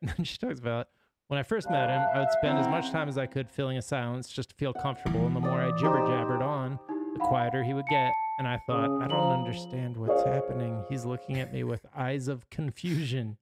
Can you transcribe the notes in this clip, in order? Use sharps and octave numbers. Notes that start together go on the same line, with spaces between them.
D#2 C3 G3 F5 A5 F#6
E5
C#3 E3 C4 F#5 G5 A#5
F#5
E3
D5 D#6
D#4 G4 C5
D#4 E4 G4
F5 F#5 B5
A5 C#7
C#3 D#6
F3 A#5 F#7
F4 G#4 C5 C#5 F5